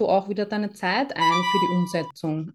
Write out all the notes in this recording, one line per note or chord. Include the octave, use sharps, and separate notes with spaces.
B5
D6
B5